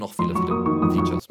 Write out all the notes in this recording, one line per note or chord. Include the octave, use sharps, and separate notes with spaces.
F2 C6
F#3 C#6
A#3 D#6
D#3 C#6
F2 D#6
F#3 C#6